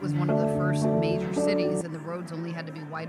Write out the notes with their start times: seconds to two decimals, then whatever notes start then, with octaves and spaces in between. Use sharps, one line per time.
0.01 D3
0.28 A3 F#4 A4 D5
0.55 D3
0.82 A3 F#4 A4 D5
1.09 F#3
1.36 D4 A4 D5
1.62 F#3